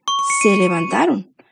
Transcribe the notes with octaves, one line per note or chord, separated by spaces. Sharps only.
C#6
C#6
C#7
D#7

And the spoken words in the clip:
se levantaron,